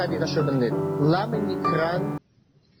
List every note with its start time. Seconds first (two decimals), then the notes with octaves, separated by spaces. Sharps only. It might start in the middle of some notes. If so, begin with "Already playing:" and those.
Already playing: F#1
0.08 F#2 D3
0.39 G1 E6
0.71 G2 E3 G3
1.02 G1
1.32 F#2 D3 G3
1.64 E1 D6
1.95 D3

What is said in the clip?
Раби Рашо бен Леви. Лама Никран